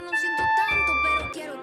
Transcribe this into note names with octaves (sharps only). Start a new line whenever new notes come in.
A5
D6